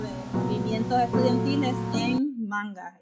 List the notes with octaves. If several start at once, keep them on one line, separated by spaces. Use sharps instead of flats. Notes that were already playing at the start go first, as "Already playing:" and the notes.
Already playing: C2 B2 G#3 C#4
C2 A#2 F#3 B3
A#2 F#3 A3
D#3 F#3 A#3 C#4